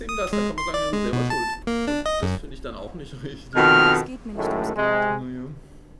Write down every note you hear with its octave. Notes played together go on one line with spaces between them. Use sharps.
D#6
G#3
C6
D5
G#3
B2
A5
A#3
D4
D#5
F#2
F2 B2 D#3 F6
F#2 A2 D#3 G#3 A3
C3 G#3